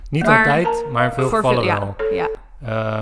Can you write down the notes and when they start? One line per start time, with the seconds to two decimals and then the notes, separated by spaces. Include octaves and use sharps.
0.21 A#3 E5
0.64 A#4 A5 A#5
0.98 F5
1.19 G#4
1.99 A4 C#5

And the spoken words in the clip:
Niet Maar altijd, maar in veel gevallen veel- wel. Ja, ja.